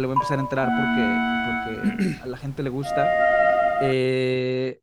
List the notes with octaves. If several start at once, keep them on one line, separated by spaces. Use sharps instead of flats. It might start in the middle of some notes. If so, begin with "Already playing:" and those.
D5 B5
A#3 E4 F#5
D#5 F5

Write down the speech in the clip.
le voy a empezar a entrar porque, porque a la gente le gusta. Eh,